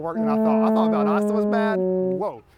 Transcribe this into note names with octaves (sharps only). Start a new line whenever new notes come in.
A3
G#3
F#3